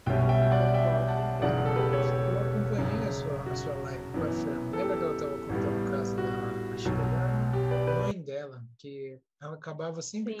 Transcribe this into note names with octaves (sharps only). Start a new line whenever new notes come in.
B1 B2 G3 C#4 E5 G5
E5 G5
D5 F#5
E5 G5
F#5 A5
E1 E2 C#3 F#3 D5 F#5
A4
G4 B4
A4 C#5
G4
F#1 F#2 C#3
F#4
F#2 E3 B3
A4
G4
A1 A2 G3 B3
F#4
B1 B2 F#3
G4
B4 D5
G4 B4